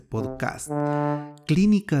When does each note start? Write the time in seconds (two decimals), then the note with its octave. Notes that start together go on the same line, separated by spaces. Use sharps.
0.18 C3
0.69 D3